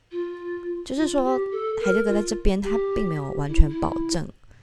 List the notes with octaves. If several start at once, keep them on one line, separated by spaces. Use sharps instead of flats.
F4
F4
G4
A4
A#4
F4
G4
E4
E4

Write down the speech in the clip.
就是说，海德格在这边，他并没有完全保证